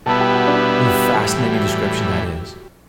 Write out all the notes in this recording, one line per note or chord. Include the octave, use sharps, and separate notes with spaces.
B2 G3 B3 E4 A4 A5
G4 G5
F#4 F#5
D4 D5
G4
A2 E3 G3 G4
F#4